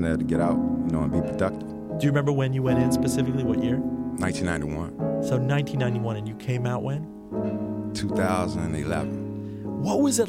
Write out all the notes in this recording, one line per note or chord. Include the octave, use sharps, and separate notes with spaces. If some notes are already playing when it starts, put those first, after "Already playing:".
Already playing: E2 C#3 G#3 C4
E2 C#3 G#3 C4
D#3 A3 D#4 G#4 C5
D#3 A3 D#4 G#4 C5
E2 C3 F#3 C4 E4
E2 C3 F#3 C4 E4
D#3 A3 C#4 G#4 C#5
D#3 A3 C#4 G#4 C#5
G#3 D#4 F#4
G#3 D#4 F#4
G#2 F#3 A3 D#4 A4
G#2 F#3 A3 D#4 A4
G#2 F#3 C#4 G#4
G#2 F#3 C#4 G#4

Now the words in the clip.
there to get out, you know, and be productive. Do you remember when you went in specifically? What year? 1991, So 1991, and you came out when? 2011. What was it